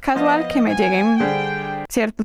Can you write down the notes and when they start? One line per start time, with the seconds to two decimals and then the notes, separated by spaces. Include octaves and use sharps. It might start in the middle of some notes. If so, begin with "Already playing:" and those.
0.15 F3 B3 F4 C5 D#5
0.68 G#5
1.20 D3 G3 D4 G#4 C5 G5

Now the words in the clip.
casual que me lleguen cierto